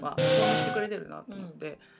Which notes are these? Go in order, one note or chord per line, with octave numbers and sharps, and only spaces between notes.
B2 D#3 C5
F#5